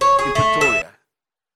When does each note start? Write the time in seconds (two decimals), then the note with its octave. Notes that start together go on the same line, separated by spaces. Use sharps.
0.01 C#5
0.19 G#4
0.35 A3
0.61 E5